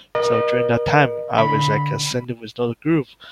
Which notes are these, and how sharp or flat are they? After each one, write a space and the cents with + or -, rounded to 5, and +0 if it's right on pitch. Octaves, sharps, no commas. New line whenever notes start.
A#4 +35 D#5 -40
D3 -10 B5 +0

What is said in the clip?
So during that time, I was like uh, sent with another group